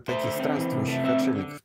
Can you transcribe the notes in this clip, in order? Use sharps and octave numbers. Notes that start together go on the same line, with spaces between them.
A3 C5
D3
C4
E3
C3
A3
C4 E5
D3
D3